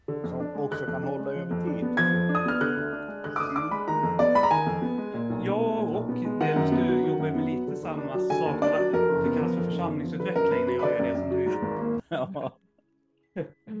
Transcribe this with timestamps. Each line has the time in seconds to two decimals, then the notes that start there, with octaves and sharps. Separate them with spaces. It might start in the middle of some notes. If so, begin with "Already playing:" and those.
0.08 D3
0.24 F2
0.40 D4
0.55 G#3
0.71 D3 F#6
0.87 F2
1.03 D4
1.19 G#3
1.35 F3
1.51 F2
1.67 D4
1.82 B3
1.97 F3 G#6
2.13 F2
2.29 D4
2.35 D#6
2.46 B3 F6
2.61 D3 F#6
2.77 D2
2.93 D4
3.08 G#3
3.24 D3 F#6
3.36 D6
3.40 D2 D#6
3.56 D4 D6
3.71 G#3 B5
3.88 D#3 A#5
4.03 F2
4.19 B3 D5
4.35 G#3 B5
4.43 A#5
4.51 D#3 G#5
4.66 F2
4.82 B3
4.98 G#3
5.14 A#2
5.30 B1
5.46 B3
5.61 G#3
5.78 A#2
5.93 B1
6.09 B3
6.25 G#3
6.40 D#3 F#5
6.56 F#2
6.72 B3
6.88 F#3
7.04 D#3
7.20 F#2
7.35 B3
7.51 F#3
7.67 D3
7.83 D#2
7.98 D4
8.14 F#3
8.30 D3 G#5
8.46 D#2
8.62 D4 D5
8.78 F#3
8.93 F2 A#4
9.09 F#1
9.25 B3
9.41 F3
9.57 F2
9.72 F#1
9.88 B3
10.04 F3
10.20 D3 B4
10.35 F#2 A#4
10.51 F#2 B4
10.67 F#3 B4
10.79 B4
10.83 D3 D5
10.99 F#2
11.15 F#2
11.31 F#3
11.46 G#2
11.62 G#1
11.78 A#3